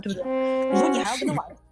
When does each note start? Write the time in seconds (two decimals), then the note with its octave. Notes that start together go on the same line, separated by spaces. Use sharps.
0.23 C4
0.69 C#4 F#4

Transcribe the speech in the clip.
对不对？”你说你还要跟他晚